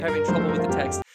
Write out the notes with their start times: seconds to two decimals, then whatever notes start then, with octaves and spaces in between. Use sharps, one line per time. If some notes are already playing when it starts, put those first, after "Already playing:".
Already playing: G2
0.08 A#4
0.28 D3 F3 A3 C5
0.40 A4
0.49 A#4
0.59 F4
0.69 F2 G4